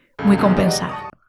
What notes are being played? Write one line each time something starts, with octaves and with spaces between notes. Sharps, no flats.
B1 F2 C#3 A4
A#1 E2 B2 D#3 F#3 G#3
G4 D5 D#5 F#5
A#6
A5 C#6 D#6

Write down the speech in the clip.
muy compensado.